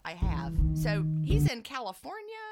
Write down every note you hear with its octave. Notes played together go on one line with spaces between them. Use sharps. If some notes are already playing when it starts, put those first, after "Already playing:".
E3
D#3
D3